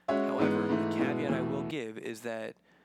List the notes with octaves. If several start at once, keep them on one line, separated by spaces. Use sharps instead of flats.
G#3 C#4 F#4 C#5 E5
G#2 E3 G#3 B3
G#2 E3 A3
B2 G#3 B3 E4
E2 B2 A3 E4